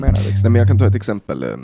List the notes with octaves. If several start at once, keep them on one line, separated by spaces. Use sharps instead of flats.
G2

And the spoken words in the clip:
menar du? Nej, men jag kan ta ett exempel.